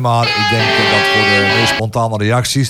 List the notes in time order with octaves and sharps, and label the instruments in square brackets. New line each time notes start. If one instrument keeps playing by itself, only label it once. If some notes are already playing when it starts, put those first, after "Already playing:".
[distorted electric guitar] G#4 A4
[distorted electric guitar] A3 C4 [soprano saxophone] G4
[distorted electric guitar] C#4
C#4 E4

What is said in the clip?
Maar ik denk dat voor de meest spontane reacties...